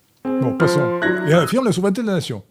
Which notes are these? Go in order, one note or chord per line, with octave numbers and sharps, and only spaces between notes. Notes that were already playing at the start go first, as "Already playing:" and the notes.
C4 G#4
F3 C6 F6
F#3 D4 E4 F#6 G#6 A#6
D#6 E6